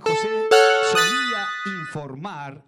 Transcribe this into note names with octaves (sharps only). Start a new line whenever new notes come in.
A4
A4 C#5 F#5 F6 F#6
D#6 F#6 A6 B6